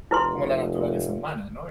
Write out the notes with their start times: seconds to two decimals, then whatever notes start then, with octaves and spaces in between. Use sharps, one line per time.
0.11 F1 E4 B4 C6